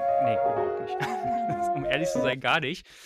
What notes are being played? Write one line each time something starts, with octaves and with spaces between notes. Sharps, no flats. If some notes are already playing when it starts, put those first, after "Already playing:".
Already playing: C#5 F5
D#5
C#5
A#4
G#4
F#4
F#5
G#5
F#5
F5
F4
D#5
C#5
B3 D#5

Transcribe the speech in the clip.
Nee, überhaupt nicht. um ehrlich zu sein, gar nicht.